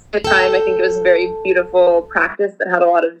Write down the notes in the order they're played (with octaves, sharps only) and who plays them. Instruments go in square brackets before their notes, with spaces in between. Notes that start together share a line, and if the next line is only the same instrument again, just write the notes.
[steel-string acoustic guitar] A4 G5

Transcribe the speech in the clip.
the time, I think it was a very beautiful practice that had a lot of